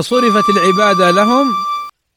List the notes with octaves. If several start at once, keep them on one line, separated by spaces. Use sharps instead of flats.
D6